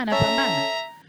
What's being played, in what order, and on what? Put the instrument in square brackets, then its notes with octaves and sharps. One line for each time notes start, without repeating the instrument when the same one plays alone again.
[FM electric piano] C#4 A4 [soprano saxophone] E5 [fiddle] A#5